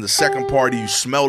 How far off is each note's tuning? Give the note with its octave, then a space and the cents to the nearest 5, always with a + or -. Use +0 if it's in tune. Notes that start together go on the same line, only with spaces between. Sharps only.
G4 +10